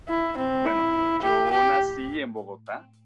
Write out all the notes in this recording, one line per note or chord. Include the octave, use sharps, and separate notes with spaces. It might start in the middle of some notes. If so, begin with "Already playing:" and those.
E4
C4
E4
G4
G4